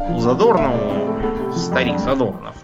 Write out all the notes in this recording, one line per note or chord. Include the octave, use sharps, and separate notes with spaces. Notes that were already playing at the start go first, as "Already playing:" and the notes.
Already playing: D4 F5
F3
B3
C3
A2 E5
G#3 D5
C4
G#4
A2 A4
B3 A4
C3
F3
F2
D4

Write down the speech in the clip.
Задорнову, старик Задорнов